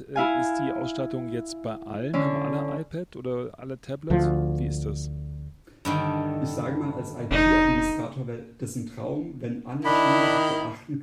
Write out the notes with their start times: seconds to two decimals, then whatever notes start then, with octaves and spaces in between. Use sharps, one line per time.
0.16 E4 F5 G#5
2.13 D3 C#4
4.10 D2 F3
5.85 G2 D3 D#3
7.31 F1 D#4
9.85 D#3 D4 E4 B5